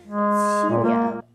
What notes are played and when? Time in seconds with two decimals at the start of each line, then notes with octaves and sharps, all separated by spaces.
0.07 G#3
0.70 A#2
0.83 A#3